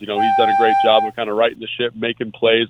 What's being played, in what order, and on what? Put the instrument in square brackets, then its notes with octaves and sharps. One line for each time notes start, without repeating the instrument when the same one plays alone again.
[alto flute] G5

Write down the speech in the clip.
You know, he's done a great job of kind of righting the ship, making plays.